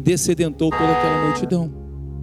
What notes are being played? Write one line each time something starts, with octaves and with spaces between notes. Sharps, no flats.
B2 A3 G#4 A#5